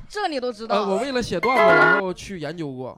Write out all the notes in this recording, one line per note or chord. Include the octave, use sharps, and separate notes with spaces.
C6
G#4 E5 B5 C6
C#4 F4
F4